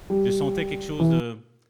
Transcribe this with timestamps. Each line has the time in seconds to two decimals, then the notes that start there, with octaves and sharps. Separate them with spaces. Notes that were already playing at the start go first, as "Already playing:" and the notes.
0.10 G3
1.00 E3